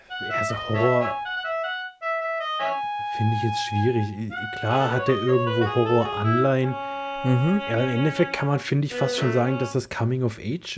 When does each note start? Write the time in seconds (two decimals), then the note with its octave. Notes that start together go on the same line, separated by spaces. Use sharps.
0.11 F#5
0.30 E5
0.49 D#5
0.74 A4 C#5 E5
1.00 C#5 E5 G#5
1.26 F#5
1.37 F#5
1.45 E5
1.64 F#5
2.02 E5
2.21 E5
2.40 D#5
2.60 C#5 E5 G#5
4.32 F#5
4.69 G#4
4.79 A4
4.89 B4
4.99 C#5
5.08 D#5
5.28 C#5
5.46 B4
5.61 F#4
5.66 G#4
5.85 A4
6.00 F#4
6.04 G#4
6.24 E4
6.62 C#4
8.91 B3
9.12 B3
9.17 C#3 F#3 A3
9.43 C#4